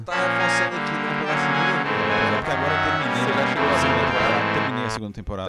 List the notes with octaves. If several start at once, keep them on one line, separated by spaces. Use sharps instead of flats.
A#2 F3 A#3 C#4 A5 B5
G#5 A#5
D3 G3 A#3
D3 F#3 A#3 C#4 G5 A5
F#5 G#5
G#2 E3 A3 C4
F#5 G#5
F#2 D#3 F#3
E5 F#5
B2 G3 A#3 C#4
F2 C#3 E3 A3 C4
F5 G5
G#2 E3 A3 C4 F5 G5
A2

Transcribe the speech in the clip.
tá reforçando aqui, né, pela segunda vez. né? Pois é, porque agora eu terminei. Você já a chegou na segunda temporada? Terminei a segunda temporada.